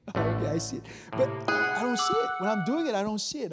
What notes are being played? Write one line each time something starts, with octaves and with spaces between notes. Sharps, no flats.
A1 D3 A3
A2 C3 A#3
G#4 F#5 F#6 G#6
D6 E6 F#7